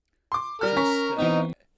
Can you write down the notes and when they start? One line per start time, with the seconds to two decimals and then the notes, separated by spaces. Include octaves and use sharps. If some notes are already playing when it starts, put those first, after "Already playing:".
0.32 C6 D6
0.61 G3 A#4 F6
0.77 C#4 A#5 C#6 B6
1.19 E3 B3 C4 D#4